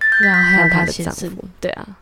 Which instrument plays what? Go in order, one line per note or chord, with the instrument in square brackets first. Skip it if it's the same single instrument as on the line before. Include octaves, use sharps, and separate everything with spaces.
[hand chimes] A6
G6
B6
B6